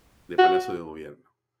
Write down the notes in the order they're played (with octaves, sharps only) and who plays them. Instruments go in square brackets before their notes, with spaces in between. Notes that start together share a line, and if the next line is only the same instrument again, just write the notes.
[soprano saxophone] F#4